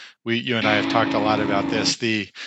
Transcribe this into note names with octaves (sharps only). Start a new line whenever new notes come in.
C#3 E3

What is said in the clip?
we you and I have talked a lot about this. The